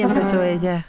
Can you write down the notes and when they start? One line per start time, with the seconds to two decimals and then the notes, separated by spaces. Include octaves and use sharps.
0.02 B3
0.08 G#3
0.14 C#4
0.20 G3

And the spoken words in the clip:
empezó ella.